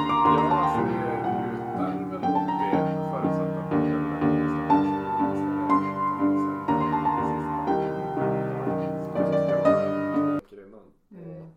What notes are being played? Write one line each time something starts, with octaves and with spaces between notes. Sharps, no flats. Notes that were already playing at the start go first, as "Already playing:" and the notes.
Already playing: D#2 D3 A#5 C6
D6
D#2 D3 C6
A#5
A5
G5
C2 A#2
C2 A#2 F#5
F#2 D3
F#2 D3 G5
A5
A#5
A#5
F#2 D#3 G5
F#2 D#3
D#2 D3
D#2 D3
G2 D3 A5
G2 D3
G2 D3 C6
G2 D3
D#2 D3 A#5
C6
A5
A5
D#2 D3
C2 C3 D#3 G5
C2 C3 D#3
F#2 D#3
F#2 D#3 D5
D5
D5
G2 D3 D#5
D3